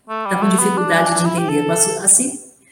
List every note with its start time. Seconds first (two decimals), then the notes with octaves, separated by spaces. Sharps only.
0.09 A3
0.26 G3
0.42 A3
0.59 B3
0.77 D4
1.26 E4
1.37 G4
1.49 A4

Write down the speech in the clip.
tá com dificuldade de entender. Mas, assim,